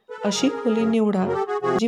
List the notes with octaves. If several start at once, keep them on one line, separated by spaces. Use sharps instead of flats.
A4 B4
B4
F#2 C#3 F#3 G#4 A#4
F#2 C#3 F#3
F#2 C#3 F#3
A#4
G4 A4
F#4 G#4
C3 F3 F#4 G#4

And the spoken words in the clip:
अशी खोली निवडा जी